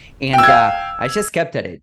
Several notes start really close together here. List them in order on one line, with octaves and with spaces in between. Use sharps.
G5 E6 G#6 F5